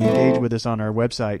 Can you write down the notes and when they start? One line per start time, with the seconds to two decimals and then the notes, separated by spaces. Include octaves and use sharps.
0.01 E4
0.04 A3
0.08 E3
0.11 C4
0.15 F3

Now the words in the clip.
Engage with us on our website.